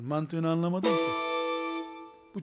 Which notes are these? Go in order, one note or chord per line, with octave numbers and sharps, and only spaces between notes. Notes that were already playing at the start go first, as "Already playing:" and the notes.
E4 A4 B4 D6